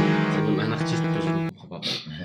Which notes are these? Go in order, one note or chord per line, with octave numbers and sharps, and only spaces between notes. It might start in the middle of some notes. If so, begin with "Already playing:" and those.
Already playing: D#3 E3 F#3 G#3
D#3
E3
E3
E3
E3
E3